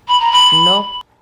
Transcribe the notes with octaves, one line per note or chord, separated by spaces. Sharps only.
B5
A#5
B5